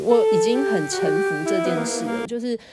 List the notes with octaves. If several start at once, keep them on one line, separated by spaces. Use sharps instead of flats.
A4
G4
F#4
G4
E4
B3
A#3
A#3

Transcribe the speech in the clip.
我已经很臣服这件事了，就是